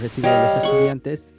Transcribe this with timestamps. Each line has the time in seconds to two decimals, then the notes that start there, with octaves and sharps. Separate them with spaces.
0.24 G3 C#5 D#5 F5
0.63 G#4 F#5 C#6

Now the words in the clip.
recibe de los estudiantes